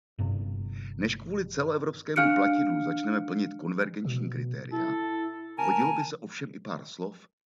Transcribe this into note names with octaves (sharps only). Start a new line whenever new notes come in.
G1 G2 C3
D4 F5 F6 F#6 C#7 D7
B2
E4 A4
C3 A#4 G#5 A5